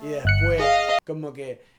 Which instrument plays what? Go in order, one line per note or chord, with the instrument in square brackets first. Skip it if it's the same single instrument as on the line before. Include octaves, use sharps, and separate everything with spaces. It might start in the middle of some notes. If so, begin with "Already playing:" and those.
[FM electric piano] G1 F#6 C#7
[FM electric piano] G#4 [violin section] D#5 F5